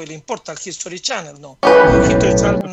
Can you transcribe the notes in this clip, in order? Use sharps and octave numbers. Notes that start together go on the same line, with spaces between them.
C#4 G4 B4
B1 A2